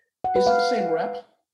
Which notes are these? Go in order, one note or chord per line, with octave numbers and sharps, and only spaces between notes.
F#5
B4
F5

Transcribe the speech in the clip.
Is it the same rep